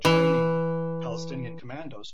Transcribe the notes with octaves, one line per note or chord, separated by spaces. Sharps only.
E3